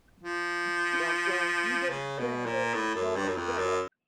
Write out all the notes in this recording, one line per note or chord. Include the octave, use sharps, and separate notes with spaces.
F3
C#3
B2
A#2
A2
F#2
G2
F#2
F2
F#2